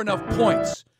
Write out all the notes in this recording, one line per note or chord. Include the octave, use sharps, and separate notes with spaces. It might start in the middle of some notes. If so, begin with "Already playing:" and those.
A1
A2 E3
C2 D5 E5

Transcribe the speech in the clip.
enough points.